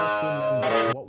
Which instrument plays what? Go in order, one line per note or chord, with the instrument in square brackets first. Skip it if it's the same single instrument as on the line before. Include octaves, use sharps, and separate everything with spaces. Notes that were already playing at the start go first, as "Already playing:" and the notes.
Already playing: [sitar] G#2
B2
A2